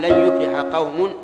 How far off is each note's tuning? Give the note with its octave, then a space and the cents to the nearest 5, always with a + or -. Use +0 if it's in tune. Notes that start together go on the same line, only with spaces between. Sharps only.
C#4 -25 F4 +20 D#5 +35